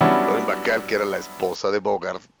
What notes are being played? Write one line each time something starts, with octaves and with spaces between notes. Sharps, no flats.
F#3 G3 B3 C#4 D4 E4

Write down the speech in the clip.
Loren Bacal, que era la esposa de Bogart,